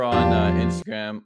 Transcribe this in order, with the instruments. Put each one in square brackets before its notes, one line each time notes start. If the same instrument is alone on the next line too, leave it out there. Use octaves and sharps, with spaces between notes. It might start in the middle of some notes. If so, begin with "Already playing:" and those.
[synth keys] E2 G2 [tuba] F3 [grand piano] D4 F4 G4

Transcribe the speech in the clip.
on uh, Instagram,